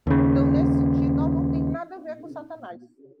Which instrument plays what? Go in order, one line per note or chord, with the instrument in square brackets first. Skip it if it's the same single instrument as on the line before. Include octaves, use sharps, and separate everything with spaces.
[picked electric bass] D#2 C#3